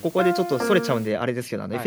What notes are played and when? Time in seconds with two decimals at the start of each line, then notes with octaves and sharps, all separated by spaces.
0.18 F4
0.60 A#3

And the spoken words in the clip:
ここでちょっとそれちゃうんであれですけどあの、はい。